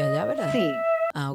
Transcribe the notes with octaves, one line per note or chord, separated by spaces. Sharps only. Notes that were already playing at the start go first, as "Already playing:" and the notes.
Already playing: D#5
E5